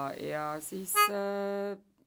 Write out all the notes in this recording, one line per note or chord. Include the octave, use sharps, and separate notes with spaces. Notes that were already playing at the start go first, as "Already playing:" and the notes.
G#4